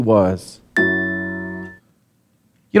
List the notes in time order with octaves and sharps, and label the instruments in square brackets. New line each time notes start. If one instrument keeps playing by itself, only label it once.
[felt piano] F#2 E4 F#4 [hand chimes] A6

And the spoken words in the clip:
was. You